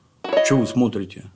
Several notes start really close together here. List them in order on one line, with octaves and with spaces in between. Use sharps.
F#4 E4 C#5 D#5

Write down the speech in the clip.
Что вы смотрите?